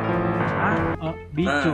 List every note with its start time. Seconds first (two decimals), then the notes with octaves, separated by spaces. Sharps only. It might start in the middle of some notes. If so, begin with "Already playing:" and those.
Already playing: A1 A2
0.09 F3
0.24 A1
0.40 G1
0.56 G2
0.71 E3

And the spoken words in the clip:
Ah eh, bicu.